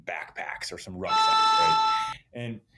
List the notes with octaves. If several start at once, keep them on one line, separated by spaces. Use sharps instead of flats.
A5 E6